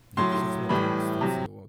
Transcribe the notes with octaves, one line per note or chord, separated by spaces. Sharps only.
A2 F#3 C6
C6
A2 E3 G3 B5
C3 F#3